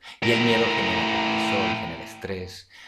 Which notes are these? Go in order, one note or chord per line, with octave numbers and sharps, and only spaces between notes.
A2 A#4